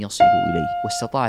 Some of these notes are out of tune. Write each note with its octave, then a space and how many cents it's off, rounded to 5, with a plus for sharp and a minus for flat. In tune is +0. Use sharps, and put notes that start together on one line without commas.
F5 +10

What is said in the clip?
يصلوا إليه. واستطاع